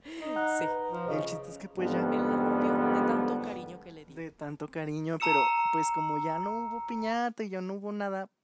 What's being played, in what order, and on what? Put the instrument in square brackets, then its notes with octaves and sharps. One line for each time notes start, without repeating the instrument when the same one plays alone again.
[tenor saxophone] D#4
[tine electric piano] F#5 A#5 F#6
B4 A#5
[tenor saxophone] F3
[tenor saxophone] C#3 [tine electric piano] D#5
[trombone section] F2 G#2 D3 G3 B3
[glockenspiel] A5 A#5 E6 C#7 E7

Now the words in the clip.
Sí. El chiste es que pues ya, Él la rompió de tanto cariño que le di. de tanto cariño, pero pues como ya no hubo piñata y ya no hubo nada,